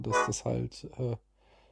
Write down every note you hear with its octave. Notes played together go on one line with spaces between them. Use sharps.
G#3 D4 F#4 B4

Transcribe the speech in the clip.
dass das halt äh,